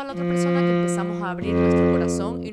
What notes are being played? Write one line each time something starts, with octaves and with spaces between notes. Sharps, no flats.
F3
F2